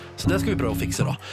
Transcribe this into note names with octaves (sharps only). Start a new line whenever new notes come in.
D1 G2 E3 C#4
G2 C3 E3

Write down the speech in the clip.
Så det skal vi prøve å fikse, da.